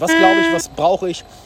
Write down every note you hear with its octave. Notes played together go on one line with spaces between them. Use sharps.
E4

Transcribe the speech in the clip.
Was glaube ich, was brauche ich,